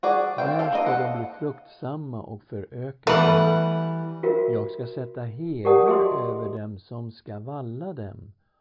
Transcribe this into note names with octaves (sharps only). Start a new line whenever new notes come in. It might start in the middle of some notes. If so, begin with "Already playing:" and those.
F#4 G#4 D5
C4 F5 G5
A4 F5
A#3 D#5
A4 F#5
E3 G3 A3 B3 F#5
F4 F#4 A#4 E5
G4 A#4 D5 F#5 A5 D#6
F#4 G#4 D#5 E5 C6